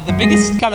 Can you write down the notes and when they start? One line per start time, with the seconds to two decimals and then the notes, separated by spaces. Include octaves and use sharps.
0.09 F#2
0.23 G#3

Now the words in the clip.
the biggest, kind